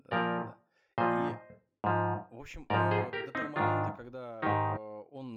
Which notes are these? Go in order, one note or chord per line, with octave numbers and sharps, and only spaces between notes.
A#2 F3 A#4 D5
A#2 F3 C5 D#5
G#2 F3
G#2 F3 A#4 D5
G#4 C5
G4 A#4
C4 D#4
G#2 D#3 D4 F4
G#2 D#3 D#4 G4